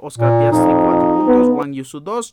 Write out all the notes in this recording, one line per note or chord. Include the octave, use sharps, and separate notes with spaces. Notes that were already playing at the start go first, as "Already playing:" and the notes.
A#2
F2 D#4
B3